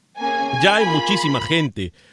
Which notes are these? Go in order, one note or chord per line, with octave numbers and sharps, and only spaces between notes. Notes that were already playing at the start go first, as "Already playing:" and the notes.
A#3 C#4 G#4 G#5
G#5
A#3 F4 G#4 B5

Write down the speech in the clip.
Ya hay muchísima gente,